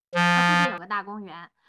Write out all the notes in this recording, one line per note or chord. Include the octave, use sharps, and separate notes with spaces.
F3